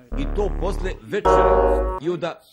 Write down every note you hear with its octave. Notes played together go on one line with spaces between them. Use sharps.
D1
G#1 D#2 F#3